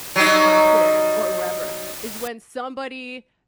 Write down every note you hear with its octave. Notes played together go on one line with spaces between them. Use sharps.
F#3 G3 D#4